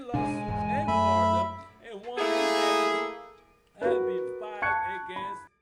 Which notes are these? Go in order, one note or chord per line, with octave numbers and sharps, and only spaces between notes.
B2 G#3 D4 G#5
E1 G#2
F#2 A3 E5 B5
A3 A#3 E4 G#4
F#4 A#4 B4
A5 C#6 F#6 G#6 C#7
B5